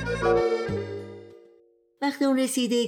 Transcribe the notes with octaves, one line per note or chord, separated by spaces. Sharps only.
F4 G#4 A#4 C#5 D5 F#5